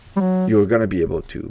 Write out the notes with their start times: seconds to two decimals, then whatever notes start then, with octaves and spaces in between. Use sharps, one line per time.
0.16 G3
0.20 F#3